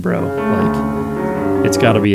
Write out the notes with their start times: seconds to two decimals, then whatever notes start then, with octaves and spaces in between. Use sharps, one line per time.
0.18 C#3
0.37 A3
0.57 D2
0.77 C#3
0.96 C#3
1.16 F#3
1.36 G2
1.55 C#4
1.75 E3